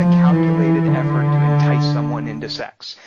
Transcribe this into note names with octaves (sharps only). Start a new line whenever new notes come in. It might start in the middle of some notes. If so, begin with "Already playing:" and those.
Already playing: F3
E3
D3